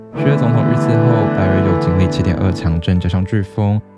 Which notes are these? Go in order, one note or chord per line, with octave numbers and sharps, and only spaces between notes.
D3 E3 A3 B3